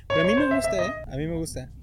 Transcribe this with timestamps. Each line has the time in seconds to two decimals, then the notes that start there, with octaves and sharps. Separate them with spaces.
0.10 C#5
0.24 C#5
0.37 C5
0.51 E5
0.64 E5
0.79 D#5